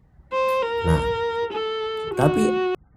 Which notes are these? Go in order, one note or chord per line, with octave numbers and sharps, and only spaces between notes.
C5
A#4
A4
F#4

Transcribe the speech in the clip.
Nah tapi